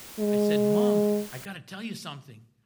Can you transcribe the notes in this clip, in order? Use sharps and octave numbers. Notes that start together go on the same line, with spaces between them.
G#3